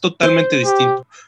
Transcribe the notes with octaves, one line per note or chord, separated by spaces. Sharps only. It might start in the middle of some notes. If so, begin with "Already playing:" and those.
C5
G4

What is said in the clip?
totalmente distinto.